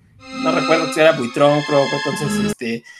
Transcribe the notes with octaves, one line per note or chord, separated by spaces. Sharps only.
C4 D#6 E6 C7
C#6 D#6
A5 C6 G#6
D#2 G#3 G#4 E6 G#6